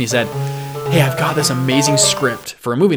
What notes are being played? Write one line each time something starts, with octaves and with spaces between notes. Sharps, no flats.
D3
D3
C#3
D3
C#3
D3
E3
E3
F3
F3
A3
G#3
G3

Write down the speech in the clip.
He said, hey, I've got this amazing script for a movie.